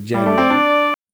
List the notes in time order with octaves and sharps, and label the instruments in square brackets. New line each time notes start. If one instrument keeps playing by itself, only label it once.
[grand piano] G3 [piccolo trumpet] D5
[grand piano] A3
C4
D4